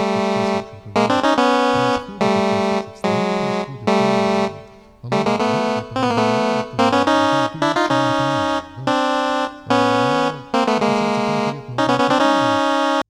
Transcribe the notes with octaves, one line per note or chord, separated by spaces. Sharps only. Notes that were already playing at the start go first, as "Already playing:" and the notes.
Already playing: G3 A3
G#3 A#3
C4 D4
C#4 D#4
B3 C#4
G3 A3
F#3 G#3
G3 A3
G3 A3
G#3 A#3
A3 B3
C4
B3
A#3
A3 B3
A#3 C4
B3 C#4
C#4 D#4
D4 E4
D#4 F4
C#4 D#4
C4 D4
B3 C#4
A#3 C4
A3 B3
G#3 A#3
C#4 D#4
B3 C#4
B3 C#4
C4 D4
C#4 D#4